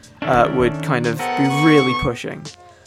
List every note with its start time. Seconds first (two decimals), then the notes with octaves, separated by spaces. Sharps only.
0.22 D#3 C#4 D4 A4 E5
1.19 B3 G4 A4 A#4 F#5
1.52 D3 C#6